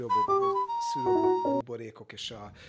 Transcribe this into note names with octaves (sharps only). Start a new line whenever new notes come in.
B5
G4 D6
C#6
B5
A#5
F#4
E4
F#4
C#4